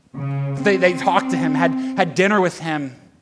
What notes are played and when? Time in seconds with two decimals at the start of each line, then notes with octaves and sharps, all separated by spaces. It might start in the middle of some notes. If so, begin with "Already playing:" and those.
0.16 C#3
0.61 C4